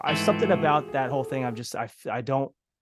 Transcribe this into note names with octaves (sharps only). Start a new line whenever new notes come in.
G#2 E3 A3 C4 E4
F4
F#4
G#4
G4
G#4
A4
G#4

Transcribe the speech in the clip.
I something about that whole thing. I'm just, I I don't,